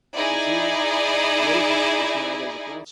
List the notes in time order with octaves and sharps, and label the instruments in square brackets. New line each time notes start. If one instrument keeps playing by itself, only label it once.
[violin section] D#4 E4 G#4 D5